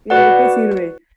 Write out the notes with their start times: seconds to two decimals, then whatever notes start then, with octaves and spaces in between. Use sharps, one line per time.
0.10 F#4 B4 D5 F#5